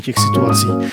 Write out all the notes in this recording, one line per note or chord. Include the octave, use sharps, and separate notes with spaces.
G#2 C#6
F#3 A#3 C#4
G#2 D#6
F#3 A#3 C#4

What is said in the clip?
těch situací.